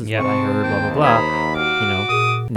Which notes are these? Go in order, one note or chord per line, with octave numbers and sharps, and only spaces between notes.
C3 G#3 C4 A5 C#6
D#2 G5
C5 A#5 B5 D#6 G#6
F#4 F5 D6
A#2 G#4 D#6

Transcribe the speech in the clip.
is Yeah. what I heard. Blah blah blah. You know, and